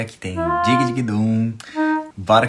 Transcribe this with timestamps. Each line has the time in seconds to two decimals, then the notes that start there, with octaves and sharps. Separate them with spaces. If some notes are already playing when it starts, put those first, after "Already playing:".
0.37 E4
0.48 F4
1.75 D#4